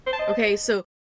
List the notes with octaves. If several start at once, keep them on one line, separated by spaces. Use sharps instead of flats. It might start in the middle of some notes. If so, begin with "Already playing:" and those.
C5
A5
D#5